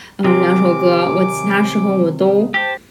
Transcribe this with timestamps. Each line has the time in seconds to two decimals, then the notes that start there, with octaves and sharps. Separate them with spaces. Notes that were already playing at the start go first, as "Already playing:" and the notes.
0.24 C3 D#3 F#3 G4 G#5 D6
2.22 C#3
2.54 G4 C5 A5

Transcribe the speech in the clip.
嗯，两首歌，我其他时候我都